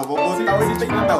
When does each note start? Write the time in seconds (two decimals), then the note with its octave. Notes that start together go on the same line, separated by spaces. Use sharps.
0.15 C#4 E4 A4 D5 A5
0.33 F4
0.47 G1 C#2 D5 A#6
0.60 D#2 F3 A#5
0.89 D#1 G#2 B3 C6 D#6 D7
1.01 G#1 D5 G5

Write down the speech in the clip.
eu Vou botar se, se tiver mais 80.